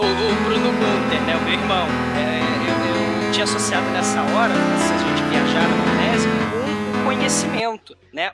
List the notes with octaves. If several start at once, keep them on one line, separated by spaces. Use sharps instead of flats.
E2 B3
G#3 A3
E2 B3
B2 C4
E2
G#3
E2 C4
B2 B3
G#3 B3
A2 C4
A2 E4
G#3
G#3
A2
A2 C4
G#3 C4
G#3 C4
C4
F3 D4
F2 E4
D3 D4
G#3 B3
F3 A3
F2 B3
D3 A3
G#2
G#3
G#2 B3
E3 D4